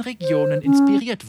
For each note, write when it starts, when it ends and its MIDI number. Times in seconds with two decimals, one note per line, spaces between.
0.22 0.58 72
0.65 0.98 61